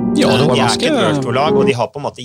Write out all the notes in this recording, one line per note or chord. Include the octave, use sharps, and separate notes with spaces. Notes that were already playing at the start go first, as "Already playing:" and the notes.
Already playing: A#1 A#2 F#3 G3 G4
C#3 F#3 G#3 G#4